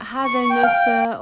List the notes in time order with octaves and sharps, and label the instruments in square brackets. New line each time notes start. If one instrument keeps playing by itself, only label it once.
[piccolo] C#6
G5
[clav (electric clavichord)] F5